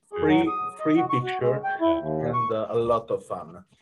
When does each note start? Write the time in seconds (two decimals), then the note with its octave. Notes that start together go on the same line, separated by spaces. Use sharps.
0.13 G#4
0.27 F#3
0.47 D#6
0.80 D#5
0.97 F#4
1.10 C#6
1.24 F#4
1.41 G#3
1.64 G5
1.81 E4
2.00 D#2
2.34 C#6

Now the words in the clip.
free free picture yeah. and uh, a lot of fun.